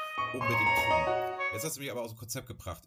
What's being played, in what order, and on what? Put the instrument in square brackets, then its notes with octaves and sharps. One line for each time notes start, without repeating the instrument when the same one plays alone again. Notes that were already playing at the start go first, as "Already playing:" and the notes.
Already playing: [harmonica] D#5
[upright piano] C#6
[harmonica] C#5 [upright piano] C6
[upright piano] A#5
A#5
A#5
D#5
F#4
[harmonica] C#5